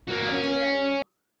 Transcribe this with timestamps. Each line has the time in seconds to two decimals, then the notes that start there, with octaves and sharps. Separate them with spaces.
0.09 A#3 F#4
0.32 C#4